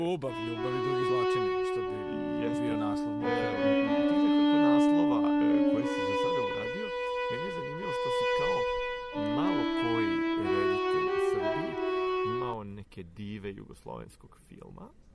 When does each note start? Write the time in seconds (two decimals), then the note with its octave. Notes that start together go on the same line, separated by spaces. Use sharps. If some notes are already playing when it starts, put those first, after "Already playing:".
0.27 E4
0.60 F#4
1.90 D4
3.22 B3
3.55 C#4
3.88 D4
5.19 D4
5.51 C#4
5.84 B4
6.50 B4
7.81 B4
9.13 D4
9.44 E4
10.43 F#4
11.09 G4
11.42 E4
11.75 F#4